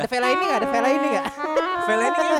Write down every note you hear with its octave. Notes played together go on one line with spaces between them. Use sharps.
F#4
G4
C#4
D4
D#4
E4
F#4
F4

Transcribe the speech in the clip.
ada Vela ini nggak? Ada Vela ini nggak? Vela ini kayaknya